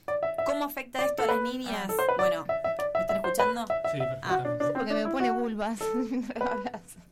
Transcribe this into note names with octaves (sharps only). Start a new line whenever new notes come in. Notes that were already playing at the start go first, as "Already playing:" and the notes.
D5
E5
E5
D5
A4
B4
A4
C5
B4
D5
E5
E5
D5
E5
E5
C5
B4
E5
E5
E5
F#4
D4
D4
C4
D4
E4
F#4
A4
B4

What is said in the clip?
¿Cómo afecta esto a las niñas? Bueno, ¿me están escuchando? Sí, perfectamente. Sí, porque me pone vulvas mientras hablas.